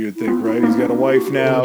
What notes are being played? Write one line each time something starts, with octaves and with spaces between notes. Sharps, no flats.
E4
B3 F4
E4
E4
A#3 D#4
C#4
D4
E4
G4
F#4
A#4
A4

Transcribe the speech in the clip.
You'd think, right? He's got a wife now.